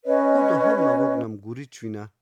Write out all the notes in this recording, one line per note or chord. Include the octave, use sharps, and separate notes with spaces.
C#4 B4 C#5 D#5